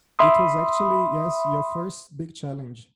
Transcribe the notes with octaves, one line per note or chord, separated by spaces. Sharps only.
E5 B5 C6 D#6